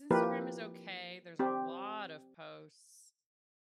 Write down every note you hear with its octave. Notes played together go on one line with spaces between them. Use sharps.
F3 A#3 E4 G4 A#4 B4
C4 G4